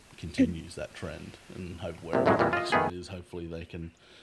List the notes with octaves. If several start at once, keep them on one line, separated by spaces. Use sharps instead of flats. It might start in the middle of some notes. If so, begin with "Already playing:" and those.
A#1 C3
C2 F2 A2 F#3 G#3
A#2 E3 G3 G#3
F4 D#5
D#3 A3 B3 G#4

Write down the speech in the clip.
continues that trend, and hope wherever the next one is, hopefully they can